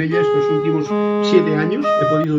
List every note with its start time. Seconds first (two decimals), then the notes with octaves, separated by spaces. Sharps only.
0.13 G#4
0.87 G#3
1.83 D#5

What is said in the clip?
ella estos últimos siete años. He podido